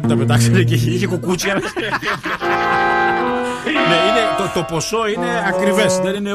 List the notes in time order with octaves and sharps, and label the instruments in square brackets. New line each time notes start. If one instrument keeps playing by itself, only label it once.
[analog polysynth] A#2
[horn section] A#2 F3 C4 F4 G4 G#4
B3
D#4 F4 C#5 E5 F5 G5
[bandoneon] F3
F#3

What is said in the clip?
που τα πετάξανε και είχε κουκούτσια. ναι, είναι, το, το ποσό είναι ακριβές. Δεν είναι